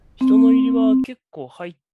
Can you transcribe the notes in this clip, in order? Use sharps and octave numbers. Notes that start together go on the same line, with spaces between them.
C4